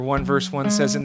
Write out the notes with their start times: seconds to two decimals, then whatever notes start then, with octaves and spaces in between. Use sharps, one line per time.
0.17 F#3
0.64 G#3